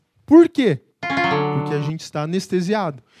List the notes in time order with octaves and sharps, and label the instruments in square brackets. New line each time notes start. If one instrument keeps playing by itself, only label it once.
[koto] F4
C#4
F4
F#3
D3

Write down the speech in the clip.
Por quê? Porque a gente está anestesiado.